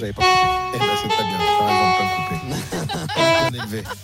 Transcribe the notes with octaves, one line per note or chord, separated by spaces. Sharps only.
F#4
G#4
A4
G#4
F#4
E4